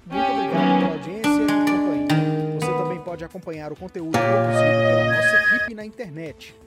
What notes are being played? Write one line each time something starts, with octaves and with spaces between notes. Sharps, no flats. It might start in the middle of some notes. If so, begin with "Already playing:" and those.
C#4 G4
D#3 F#3 A#3 B3 C#4
D4
G#3
D5
D#3
B3
A#2 G4 C#5
D#5
G#6